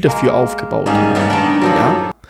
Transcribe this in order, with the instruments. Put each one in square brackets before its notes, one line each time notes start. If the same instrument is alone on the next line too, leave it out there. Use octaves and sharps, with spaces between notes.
[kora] G#3 A#3 A#4
[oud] G#2 G3 G#4 [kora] D#3 A#3 C#4
[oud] G2 B3 D#4 [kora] G3 C#4
[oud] D#3 B3 D4
[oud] F#2 D#3 F3 [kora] F#3 G4 A4